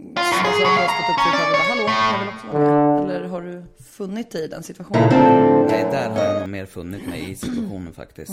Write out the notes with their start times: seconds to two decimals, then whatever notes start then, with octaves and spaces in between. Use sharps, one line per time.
0.17 F4
0.32 F#2
0.45 G#4
0.66 F#3
0.77 F5
0.89 A#5
1.18 C#4
1.33 D5
1.54 C#5
1.88 A2
2.53 D3
4.94 D#2 A#2 C#3 E4 A4 A#5
5.10 A2 D3 F3 C4 D4 A4
5.69 F#2
6.16 C#4 D#5